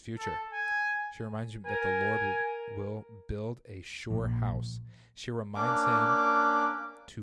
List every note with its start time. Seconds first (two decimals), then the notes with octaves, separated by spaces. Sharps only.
0.18 A4
0.53 G#5
1.65 A#4 G#5
4.10 A#1
5.56 A#3 C#4 D4 D6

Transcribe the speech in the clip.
future. She reminds him that the Lord will will build a sure house. She reminds him to